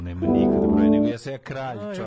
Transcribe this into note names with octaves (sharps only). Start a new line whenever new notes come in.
D2 D3 G3 B3 E4
A3 D4